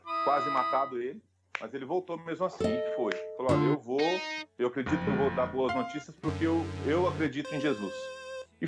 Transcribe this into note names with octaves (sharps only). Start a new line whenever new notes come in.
E4 B5 D#6
A4 D#5
D3 F4
D#4
F#1 F2
D3 G#3
F5 C6
F#2 D3
C5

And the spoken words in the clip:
quase matado ele, mas ele voltou mesmo assim e foi. Falou: olha, eu vou, eu acredito que eu vou dar boas notícias porque eu, eu acredito em Jesus. E